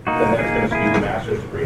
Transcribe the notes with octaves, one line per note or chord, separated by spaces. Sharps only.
A#3 D#4 F#4
A#3 D#4 G#4
A#3 E4 G#4